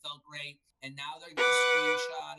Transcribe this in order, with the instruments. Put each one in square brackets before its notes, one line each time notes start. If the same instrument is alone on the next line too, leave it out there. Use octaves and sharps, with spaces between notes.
[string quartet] B4 F#5 D6